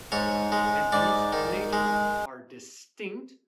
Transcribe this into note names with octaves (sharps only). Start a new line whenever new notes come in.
G#2 C#5
G#3
G#2 D5
D#3
G#3